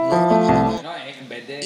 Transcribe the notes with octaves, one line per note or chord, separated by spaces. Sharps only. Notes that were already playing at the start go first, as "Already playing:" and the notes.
Already playing: E4
F3
A3
C2